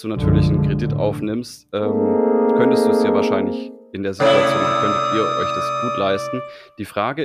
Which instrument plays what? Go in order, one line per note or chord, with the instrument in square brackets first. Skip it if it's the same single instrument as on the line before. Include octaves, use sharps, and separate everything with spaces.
[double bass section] B1 F#2 D3 F3 G#3
A2 D3
[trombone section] A3 A#3 C4 D#4 G#4 A4
[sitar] C3 A3 E4 [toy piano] A4 C#5 [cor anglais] D5 [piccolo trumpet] D#6